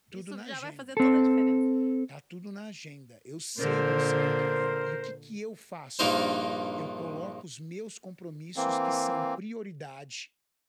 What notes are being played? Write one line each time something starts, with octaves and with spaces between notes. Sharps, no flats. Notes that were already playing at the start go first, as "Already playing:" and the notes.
C4 A4
A#2 D3 A#4 C5
A#1 G2 A#3 D#4 A#4 C5
E3 A#3 C4